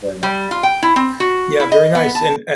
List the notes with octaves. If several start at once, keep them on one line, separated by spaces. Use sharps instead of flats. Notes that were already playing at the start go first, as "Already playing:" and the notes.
G3
F4
G5
E4
C4
F#4
E4
D#5
B3
A5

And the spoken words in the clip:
very nice. Yeah, very nice. And